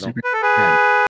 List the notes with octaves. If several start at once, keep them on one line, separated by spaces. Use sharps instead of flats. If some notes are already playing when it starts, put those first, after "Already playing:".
B4
A4
G#4 B4